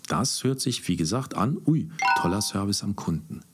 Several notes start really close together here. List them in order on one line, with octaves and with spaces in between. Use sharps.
C7 G5 B5 F#6 A#5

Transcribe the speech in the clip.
Das hört sich, wie gesagt, an, ui, toller Service am Kunden.